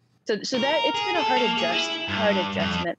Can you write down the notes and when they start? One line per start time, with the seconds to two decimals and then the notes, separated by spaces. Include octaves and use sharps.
0.55 A#4
0.95 G#4
1.15 A4
1.37 A#3
1.58 G#4
1.72 E4
2.08 G2
2.59 F2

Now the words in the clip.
so, so that it's been a hard adjust, hard adjustment.